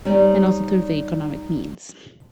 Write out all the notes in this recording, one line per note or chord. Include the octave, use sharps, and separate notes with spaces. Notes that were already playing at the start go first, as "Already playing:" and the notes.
G3 D#4 C#5 D5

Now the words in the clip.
and also through the economic means